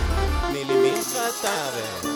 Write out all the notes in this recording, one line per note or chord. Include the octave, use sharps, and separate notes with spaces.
G4
F4
F4 G4